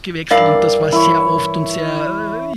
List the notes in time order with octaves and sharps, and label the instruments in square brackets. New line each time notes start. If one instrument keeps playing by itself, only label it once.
[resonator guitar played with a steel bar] G2 D5 F5 [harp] E4 A#4
[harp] E3 [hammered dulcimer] E4 C#5